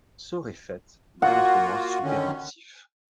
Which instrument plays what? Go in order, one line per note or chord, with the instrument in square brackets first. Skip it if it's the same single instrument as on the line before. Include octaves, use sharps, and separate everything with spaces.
[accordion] A#3 F4 F#4 [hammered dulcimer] F#5
[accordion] D3 D#3 C#4